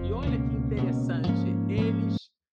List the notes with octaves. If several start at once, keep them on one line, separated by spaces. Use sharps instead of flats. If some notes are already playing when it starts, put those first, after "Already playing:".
Already playing: F#1 F2 F3
C#2 B2 A#3 C#4
C#2 B2 A#3 C#4
G#2 F3 A#3 C#4
G#2 F3 A#3 C#4